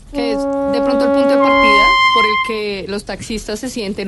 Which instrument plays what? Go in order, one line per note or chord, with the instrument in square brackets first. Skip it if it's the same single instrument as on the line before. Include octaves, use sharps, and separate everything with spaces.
[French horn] C#4
[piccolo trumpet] C6